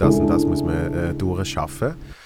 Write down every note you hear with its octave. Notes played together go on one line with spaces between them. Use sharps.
C#3 G#3 D4 E4 G#4 A4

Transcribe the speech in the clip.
das und das muss man äh, durchschaffen.